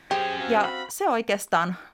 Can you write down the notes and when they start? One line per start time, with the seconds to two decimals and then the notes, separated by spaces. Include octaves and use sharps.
0.11 F#2 C#4 G4 G#4 C5
0.39 C4 F#4 F5
0.64 B5